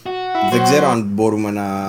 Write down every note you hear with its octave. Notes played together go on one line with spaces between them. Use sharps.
F#4
E4
F#3 C5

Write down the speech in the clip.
Δεν ξέρω αν μπορούμε να.